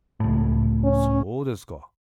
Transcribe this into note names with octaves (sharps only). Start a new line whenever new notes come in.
C#2 A2
C#4